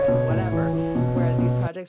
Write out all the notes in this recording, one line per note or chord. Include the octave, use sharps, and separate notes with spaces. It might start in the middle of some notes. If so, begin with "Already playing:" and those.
Already playing: C#5
B2
A2
E3
E3
B2
B2
B2